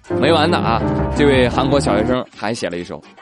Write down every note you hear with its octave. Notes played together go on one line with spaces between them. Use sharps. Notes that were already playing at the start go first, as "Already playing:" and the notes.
G2 F3 C4 F4
G2
F3 G#3
D2
C3 D#3 G#3 D4
C2
B2 B3
F1
F2 D#3
D#2
D#3 B3 F4